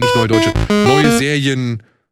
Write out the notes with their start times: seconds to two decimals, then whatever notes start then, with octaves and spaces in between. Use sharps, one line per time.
0.02 B4
0.33 E4
0.55 A1
0.70 G#3
0.86 G4
1.04 A#3